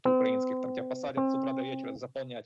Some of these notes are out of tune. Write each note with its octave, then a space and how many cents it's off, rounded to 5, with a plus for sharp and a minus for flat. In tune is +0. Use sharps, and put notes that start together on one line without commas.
C4 -35
C4 +30